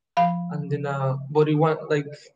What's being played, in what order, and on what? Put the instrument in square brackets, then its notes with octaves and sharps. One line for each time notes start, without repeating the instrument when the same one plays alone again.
[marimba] F3 F5 B5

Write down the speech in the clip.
And then uh but it went like